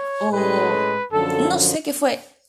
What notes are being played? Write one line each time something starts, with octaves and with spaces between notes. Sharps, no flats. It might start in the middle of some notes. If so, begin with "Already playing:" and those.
Already playing: C#5
A2 G#3 C#4 B4
F#2 D3 F3 A4